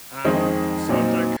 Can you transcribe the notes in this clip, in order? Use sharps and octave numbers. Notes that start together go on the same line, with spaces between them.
F2 D#3 G#3 C4 D#5
A#2 F#3 C4 D#4